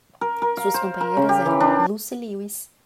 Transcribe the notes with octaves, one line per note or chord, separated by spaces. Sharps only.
A#4
A#4
F5
C5
A#4
C#3
G4
E3
D4